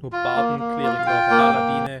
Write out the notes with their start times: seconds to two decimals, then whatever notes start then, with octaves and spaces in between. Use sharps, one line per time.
0.12 F4
0.36 A#3
0.59 A#3
0.83 F4
0.98 F5
1.07 F4 G5
1.30 A#3
1.54 A#3